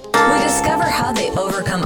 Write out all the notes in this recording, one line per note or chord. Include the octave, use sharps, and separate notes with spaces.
C#2 A#3 A4